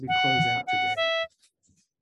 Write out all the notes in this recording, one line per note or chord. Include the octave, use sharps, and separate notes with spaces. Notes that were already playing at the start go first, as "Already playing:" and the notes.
F#5
F#5
E5